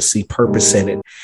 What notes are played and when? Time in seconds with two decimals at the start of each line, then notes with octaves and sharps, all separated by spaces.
0.43 G#2 G3 A#3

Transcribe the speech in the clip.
see purpose in it.